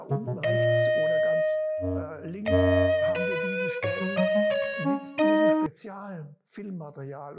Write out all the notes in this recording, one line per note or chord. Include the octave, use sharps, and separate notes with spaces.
C#3
B2
A#2 D#5
F#2
F#2 D#5
B4
G#2 C#5
F#3
F#3 D#5
G#3
C#5
C#4
D#4 D#5